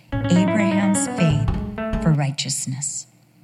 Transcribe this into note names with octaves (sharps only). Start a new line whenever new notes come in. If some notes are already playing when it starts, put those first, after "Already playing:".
A2 C#4
C#4
D#4
E4
E4
D#4
D#4
C#4
B3
A3
A2
F#3
G#3
A3
G#3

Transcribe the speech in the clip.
Abraham's faith for righteousness.